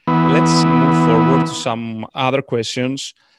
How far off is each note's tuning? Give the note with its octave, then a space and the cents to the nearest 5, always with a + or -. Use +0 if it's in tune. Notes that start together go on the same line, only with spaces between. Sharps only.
E3 -20 B3 +0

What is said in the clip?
let's move forward to some other questions.